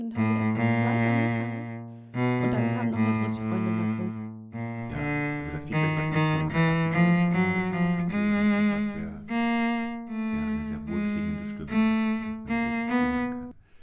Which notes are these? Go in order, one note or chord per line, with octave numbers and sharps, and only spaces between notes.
A2
A#2
B2
A#2
A2
A2
A#2
D3
D#3
D#3
E3
F3
F#3
F3
G#3
A#3
A3
G#3
A3
A#3
B3